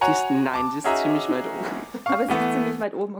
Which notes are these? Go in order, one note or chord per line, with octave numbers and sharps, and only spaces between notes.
F#4 C#5 F#5 G#5 A#5
A5 D6
C#4 D#4 F#4 G#4 E5 A#5
F5 C#6
E3 A3 B3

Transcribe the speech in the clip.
Die ist, nein, die ist ziemlich weit oben. Aber sie ist ziemlich weit oben.